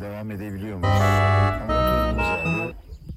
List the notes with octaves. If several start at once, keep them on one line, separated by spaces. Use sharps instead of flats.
G2 C4 D#5 B5
F#4 G#4 D5 E5
B1 D#4 D#5 E6
G#3 A#4 E7
E3 D#6